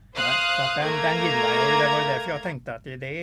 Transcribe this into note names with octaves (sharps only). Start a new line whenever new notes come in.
C5 F5 D#6 F#6
A3 A#3 A#5 G#6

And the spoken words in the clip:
Nej. Så att den, den gillar jag och det var ju därför jag tänkte att det